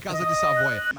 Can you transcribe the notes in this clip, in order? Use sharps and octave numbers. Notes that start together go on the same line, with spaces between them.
D#5
F#6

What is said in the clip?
casa de Savoia.